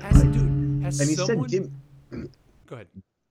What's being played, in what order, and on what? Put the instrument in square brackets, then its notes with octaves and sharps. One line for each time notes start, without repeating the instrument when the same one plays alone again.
[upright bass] C#3 D4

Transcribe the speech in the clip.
has like dude has and he someone said give go ahead.